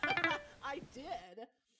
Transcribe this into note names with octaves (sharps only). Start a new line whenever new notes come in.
D4
G5
F4
E4
D5